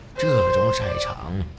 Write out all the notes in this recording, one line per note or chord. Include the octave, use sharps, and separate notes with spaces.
C5
C5
D5